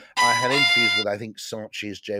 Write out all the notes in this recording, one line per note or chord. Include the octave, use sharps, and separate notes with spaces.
B5
F5